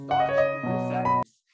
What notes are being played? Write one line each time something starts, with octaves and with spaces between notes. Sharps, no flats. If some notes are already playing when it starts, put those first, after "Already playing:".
Already playing: C#3
F#5
D#5
C#5
D#5
B2 F#3
B5